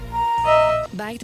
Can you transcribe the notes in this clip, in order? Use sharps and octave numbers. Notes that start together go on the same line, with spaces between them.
A#5
D#5 E5